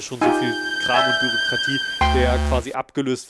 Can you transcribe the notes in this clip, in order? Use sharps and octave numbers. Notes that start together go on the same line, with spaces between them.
D#4 F4 G4 G#5 G6
D5 E5 G#5
D2 G5 C6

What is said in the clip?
schon so viel Kram und Bürokratie, der quasi abgelöst